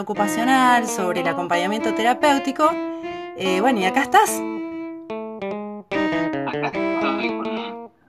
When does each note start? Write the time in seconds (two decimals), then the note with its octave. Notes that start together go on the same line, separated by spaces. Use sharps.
0.16 F3 D#4
0.68 C4
0.77 B3
0.88 A#3
0.98 A3
1.17 C4
1.25 C#4
1.54 D4
1.80 E4
2.22 F4
2.63 E4
3.03 F4
3.45 C#4 E4
3.81 A#3
3.87 B3
4.27 A3 E4
5.10 A3
5.42 G3
5.51 G#3
5.92 G3 D#4
6.12 E3
6.33 C#3
6.53 D3
6.74 G3 E4
7.01 G#3
7.23 A#3
7.29 A3
7.45 A3
7.57 A#3